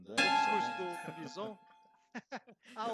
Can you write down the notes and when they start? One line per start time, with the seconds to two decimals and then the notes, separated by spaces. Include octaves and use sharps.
0.18 F5 G#5 A5